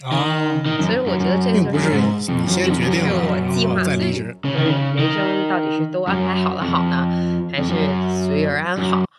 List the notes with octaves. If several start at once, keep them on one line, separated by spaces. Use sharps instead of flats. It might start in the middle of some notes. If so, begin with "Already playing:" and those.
D#3
D#3
F#2
F#2
F#2
F#2
G#2
F2
F#2
F2
F#2
F#2
F2
F#2
C#3
D#3
C#3
D#3
F#2
F2
F2
F#2
F#2